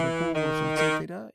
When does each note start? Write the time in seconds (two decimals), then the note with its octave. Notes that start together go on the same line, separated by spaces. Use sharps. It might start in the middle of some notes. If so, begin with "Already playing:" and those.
Already playing: E3
0.35 D#3
0.77 D#3